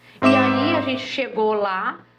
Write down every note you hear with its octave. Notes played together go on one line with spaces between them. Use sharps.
G#2 C4 E5 D6 E7